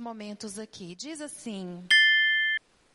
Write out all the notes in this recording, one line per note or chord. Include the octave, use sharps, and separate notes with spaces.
A6 C7 G7